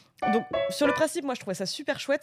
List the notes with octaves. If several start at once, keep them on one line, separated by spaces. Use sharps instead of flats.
D5 F#5
C#5 E5
B4 D5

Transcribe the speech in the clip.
donc sur le principe, moi je trouvais ça super chouette.